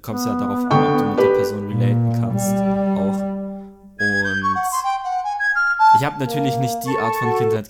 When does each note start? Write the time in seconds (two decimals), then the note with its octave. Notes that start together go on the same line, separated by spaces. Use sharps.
0.09 B3
0.71 D3 G5 C#6
1.17 G4 B4
1.72 A#2
2.33 G3
3.99 G#6
4.24 G6
4.42 C#6
4.54 F#5
4.71 C6
4.83 G5
5.03 F#5
5.24 G#5
5.39 G#6
5.55 F6
5.78 A5
6.27 A#3
6.88 A4 A5 C#6
7.23 F#4 A4